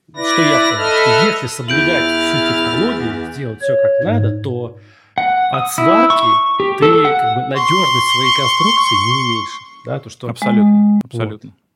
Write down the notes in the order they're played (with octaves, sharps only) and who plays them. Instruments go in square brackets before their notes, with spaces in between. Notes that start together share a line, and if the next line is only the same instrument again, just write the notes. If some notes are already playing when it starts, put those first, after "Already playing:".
[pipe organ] E4 B4 D5 A#6
A4 B4 D#5 E5 F6
[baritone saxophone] E2 [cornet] E4 [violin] F6 A6 [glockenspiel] G6 D7 F#7
[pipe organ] C#5
G#2
[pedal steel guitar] F#5
D#6
E4
C#6
G4
A4
F#5
[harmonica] C6 C#6
[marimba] G#3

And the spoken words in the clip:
что я понял, что если соблюдать всю технологию, сделать все как надо, то от сварки ты как бы надежность своей конструкции не уменьшишь. Да? То, что... Абсолютно, абсолютно.